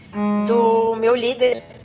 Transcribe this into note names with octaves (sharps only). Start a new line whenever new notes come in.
G#3